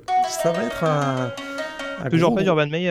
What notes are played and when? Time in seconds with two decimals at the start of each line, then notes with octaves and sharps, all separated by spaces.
0.08 F#4
0.24 E4
0.39 D#4
0.54 D#4
0.70 C#4
0.86 C4
1.01 C4
1.17 C#4
1.37 C#4
1.58 D#4
1.79 C#4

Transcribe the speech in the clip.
Ça va être un. Toujours pas d'Urban Meyer.